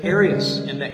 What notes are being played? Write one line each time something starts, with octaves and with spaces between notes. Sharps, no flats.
G3
D#3
G3
G#3
C#3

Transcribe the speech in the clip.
areas, in the